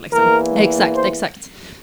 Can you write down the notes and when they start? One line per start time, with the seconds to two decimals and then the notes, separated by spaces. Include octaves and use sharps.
0.12 E2 E3 A#3 A#4
0.94 C5